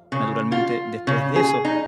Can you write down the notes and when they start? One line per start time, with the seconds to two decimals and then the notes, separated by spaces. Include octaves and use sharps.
0.12 C#3
0.52 F4
1.07 C#3
1.36 G#4
1.65 D#4